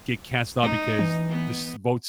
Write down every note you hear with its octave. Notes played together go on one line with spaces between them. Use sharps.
D#4
E3
B3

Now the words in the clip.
get canceled out because this vote's